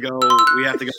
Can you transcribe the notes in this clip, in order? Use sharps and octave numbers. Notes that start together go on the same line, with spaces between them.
E6
C6
E6
F#6